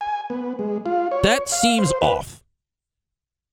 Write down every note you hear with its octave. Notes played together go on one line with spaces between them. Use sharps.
G#5
B3
G#3
F4
C#5
F5
C5
B4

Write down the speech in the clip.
That seems off.